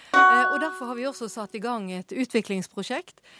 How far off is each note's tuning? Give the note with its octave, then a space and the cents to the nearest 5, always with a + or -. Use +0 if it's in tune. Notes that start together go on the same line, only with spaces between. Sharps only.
F#4 +10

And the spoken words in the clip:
Eh, og Derfor har vi også satt i gang et utviklingsprosjekt